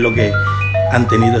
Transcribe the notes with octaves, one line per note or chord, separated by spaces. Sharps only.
D7
D#5
F6
D6
D#7
E5
G#5
D#6
F#5